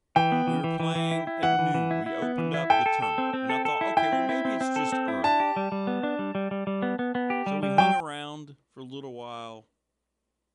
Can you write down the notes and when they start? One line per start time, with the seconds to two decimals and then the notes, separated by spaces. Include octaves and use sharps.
0.16 E3 G5
0.32 B3
0.47 E3
0.64 E3
0.80 E3
0.95 E3
1.11 E4
1.27 E4
1.43 E3 F#5
1.59 E3
1.74 E3
1.91 E4
2.06 E4
2.22 B3
2.38 E3
2.54 E4
2.70 A4 G5
2.86 A4
3.02 A4
3.18 C4
3.33 C4
3.49 A4
3.65 A4
3.81 E4
3.97 E4 G5
4.13 C4
4.29 E4
4.45 C4
4.61 C4
4.76 A4
4.92 C4
5.08 E4
5.24 D4 A5
5.40 G4
5.56 G3
5.72 G3
5.87 B3
6.03 D4
6.19 G3
6.35 G3
6.51 G3
6.67 G3
6.82 B3
6.99 B3
7.15 B3
7.30 G4
7.46 G3
7.63 G3
7.78 F#3 G5